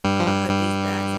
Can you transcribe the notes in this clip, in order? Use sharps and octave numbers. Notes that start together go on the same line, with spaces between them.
G2 G3
F3
G2 G3
G2 G3